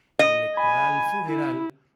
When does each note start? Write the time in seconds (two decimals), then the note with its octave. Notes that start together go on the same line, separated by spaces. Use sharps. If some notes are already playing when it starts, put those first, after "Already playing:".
0.19 D#5
0.57 G#5 B5
1.27 E4